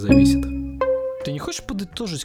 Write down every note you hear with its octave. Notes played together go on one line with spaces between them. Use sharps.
C2 C#4 D#7
C5